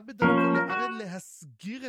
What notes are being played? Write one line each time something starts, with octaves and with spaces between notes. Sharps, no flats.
F3 A#3 C#4 A#4
C5
A#4
F#4